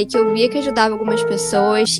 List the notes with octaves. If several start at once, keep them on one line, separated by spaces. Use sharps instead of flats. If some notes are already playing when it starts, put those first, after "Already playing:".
A4
A#4
F#5